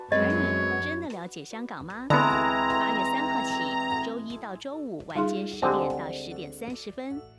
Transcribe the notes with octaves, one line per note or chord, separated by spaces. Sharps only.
F#2 F#3 G#3 C4 B4 C#5 D#5
D3 E3 G#3 B3 C4 E4 A5 A#5
G3 D#4 F4 G#4
D3 G#3 C4 G4 C5